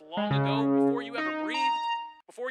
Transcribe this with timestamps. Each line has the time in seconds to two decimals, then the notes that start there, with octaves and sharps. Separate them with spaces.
0.17 G#3
0.31 C#3
1.18 D#4
1.54 A#5